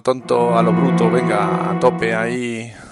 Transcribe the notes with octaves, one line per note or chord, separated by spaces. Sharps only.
E3 F3 A#3 F#4